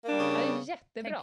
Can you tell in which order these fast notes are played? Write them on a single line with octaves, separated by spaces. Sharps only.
A#3 D4 G3 C#3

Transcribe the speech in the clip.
Ja, jättebra.